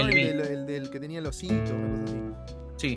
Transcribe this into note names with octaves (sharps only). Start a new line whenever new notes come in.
C#4 C7
A2 A3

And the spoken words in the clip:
El, el del que tenía el osito, una cosa así. Sí.